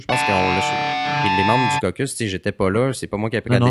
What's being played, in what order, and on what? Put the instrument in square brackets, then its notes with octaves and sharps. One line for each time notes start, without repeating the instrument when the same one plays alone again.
[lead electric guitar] F#5 A5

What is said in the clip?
Je pense que les, membres du caucus, j'étais pas là, c'est pas moi qui ai pris Non, la